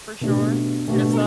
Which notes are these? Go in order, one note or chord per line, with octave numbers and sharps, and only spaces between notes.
B2 A3 D4 G4
B2 A3 D4 G4